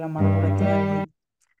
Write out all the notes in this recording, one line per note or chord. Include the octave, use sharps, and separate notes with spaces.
G2
G3